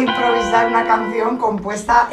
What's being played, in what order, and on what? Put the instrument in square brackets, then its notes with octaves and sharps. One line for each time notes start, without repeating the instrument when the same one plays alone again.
[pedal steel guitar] F4 B4 G5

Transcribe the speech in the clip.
improvisar una canción compuesta